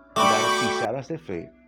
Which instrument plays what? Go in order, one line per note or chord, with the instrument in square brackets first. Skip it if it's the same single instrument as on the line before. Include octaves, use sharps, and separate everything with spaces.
[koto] A3 F#4 D5 [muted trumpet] G5 [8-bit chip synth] B5 C#6 D6